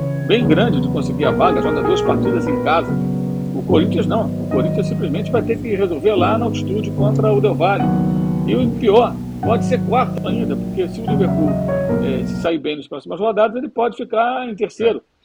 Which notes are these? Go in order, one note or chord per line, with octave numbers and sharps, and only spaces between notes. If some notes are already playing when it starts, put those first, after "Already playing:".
Already playing: C#2 C#3 E3 C#5
E2 C#3 F#3 B3
B1 B2 A#3 A#4
G#4
A#4
G#4
A#1 A#2 G#3 B3 F#4
A#4
B4
F#2 C#3 F#3 B3
G#1 G#2 F#3 B3
G#1 G#2 D#3 F#3 D#5
A#1 G#2 D#3
G#1 G#2 D#3 G#3 B3
C#2 C#3 G#3 B3
D#2 D#3 F#3 B3 F#5
B1 B2 A#3
G#1 G#2 F#3 F#5
A#1 A#2 F#3
F#1 E2 C#3 F#3 F#5
E5
D#5
C#5
B1 B2 F#3 A#3 A#4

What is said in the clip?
bem grande de conseguir a vaga. Joga duas partidas em casa. O Corinthians não. O Corinthians simplesmente vai ter que resolver lá na altitude contra o Del Valle. E o pior, pode ser quarto ainda, porque se o Liverpool é, se sair bem nas próximas rodadas, ele pode ficar em terceiro.